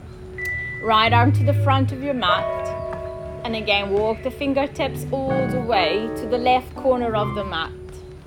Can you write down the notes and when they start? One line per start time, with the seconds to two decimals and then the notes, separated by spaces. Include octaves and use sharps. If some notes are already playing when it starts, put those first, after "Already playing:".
0.38 B6
1.07 G#2
2.29 D#5 E5 B5 C#6
4.80 E2 D3
5.27 B1 D#3 G#3 C#5 F#5
5.72 D#4 G4 A4 C#5 D#5
6.76 B3 D4
7.09 C3 A4
7.22 C#2 C6 D6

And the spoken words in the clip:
right arm to the front of your mat. And again, walk the fingertips all the way to the left corner of the mat.